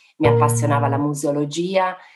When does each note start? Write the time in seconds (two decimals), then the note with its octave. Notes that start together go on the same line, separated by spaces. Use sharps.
0.25 A#2 A#4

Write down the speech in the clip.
mi appassionava la museologia